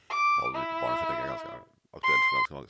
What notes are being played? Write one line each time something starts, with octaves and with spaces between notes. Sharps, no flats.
D6
E4
C6